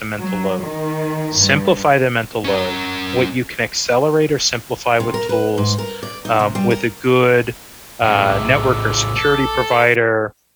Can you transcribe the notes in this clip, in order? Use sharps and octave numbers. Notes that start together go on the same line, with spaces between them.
F#3
D#3
G2
C#4 A#4
C3
A#4
B4
G#2
A#4
D5
D#4
C3
G3
A#4
A2 C#3
A#1 D6 E6
A4